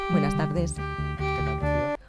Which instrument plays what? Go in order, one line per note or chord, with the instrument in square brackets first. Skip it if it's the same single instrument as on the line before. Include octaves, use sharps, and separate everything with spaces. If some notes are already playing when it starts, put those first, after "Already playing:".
Already playing: [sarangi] G4
[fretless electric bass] G3
D3
D2
[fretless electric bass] D2 [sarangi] G4
[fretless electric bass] D2
[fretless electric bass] D2 [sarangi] G4
[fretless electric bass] D2
[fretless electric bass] D2 [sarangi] D4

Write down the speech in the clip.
Buenas tardes. ¿Qué tal, Rocío?